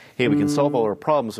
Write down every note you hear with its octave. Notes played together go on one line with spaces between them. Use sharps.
D3